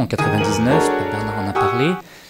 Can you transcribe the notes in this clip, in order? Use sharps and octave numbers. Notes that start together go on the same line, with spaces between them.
D#3 G#4 G#5 D#6 D#7
E2 A#4 D#7 F#7
G#3 D4 F#4 A4 A#4 C#5
G4 F#5 G#5 C#6 D#6 E6